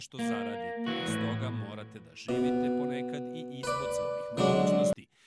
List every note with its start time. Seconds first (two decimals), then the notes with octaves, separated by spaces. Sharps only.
0.19 A#3
0.86 E3 F#4
1.07 A2
2.29 B2
3.63 B4 D5
4.37 D3 F#3 G#3 D4